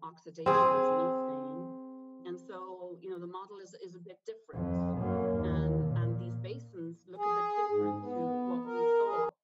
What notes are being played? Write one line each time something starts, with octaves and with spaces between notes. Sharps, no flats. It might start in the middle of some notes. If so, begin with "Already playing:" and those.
C4 G#4
F2
F#2 A#3
D#2
A#2
G#4
G#2
B3
A#4
G#4